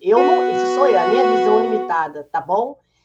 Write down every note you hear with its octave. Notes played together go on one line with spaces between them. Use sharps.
B3 F#4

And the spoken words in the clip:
Eu não. Isso sou eu, a minha visão limitada, tá bom?